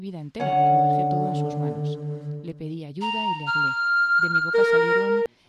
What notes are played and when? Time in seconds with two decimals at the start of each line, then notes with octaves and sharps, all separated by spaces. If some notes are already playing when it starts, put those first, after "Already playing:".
0.40 D3 C#4 F#5
3.01 A#5
3.47 F6
4.55 A#4